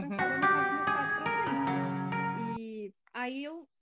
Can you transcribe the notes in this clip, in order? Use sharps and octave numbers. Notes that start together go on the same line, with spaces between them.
F#4
G4
G#4
A#4
C#3
F#3
A#4